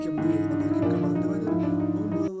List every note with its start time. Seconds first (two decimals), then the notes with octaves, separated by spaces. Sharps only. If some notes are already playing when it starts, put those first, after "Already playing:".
Already playing: D#4
0.18 G#2 E3
0.50 D4
0.60 D#4
0.71 E4
0.82 A#2 D4
0.86 F3
0.93 D4
1.04 D4
1.15 D#4
1.47 G#2 F3 E4
1.63 D4
1.80 D#4
2.12 E3 D#4